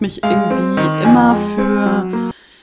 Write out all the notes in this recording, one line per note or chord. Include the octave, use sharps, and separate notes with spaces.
G#3 F5
C4
D#3
F2 G#5
G#3
C4
F#3
A#3